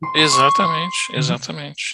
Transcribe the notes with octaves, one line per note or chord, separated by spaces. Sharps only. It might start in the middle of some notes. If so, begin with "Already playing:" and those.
C6
C6
C#6
C6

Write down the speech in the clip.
Exatamente, uhum. exatamente.